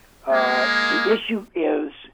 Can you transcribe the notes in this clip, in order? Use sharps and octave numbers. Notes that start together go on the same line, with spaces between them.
G#3 A#3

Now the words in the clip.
Uh, the issue is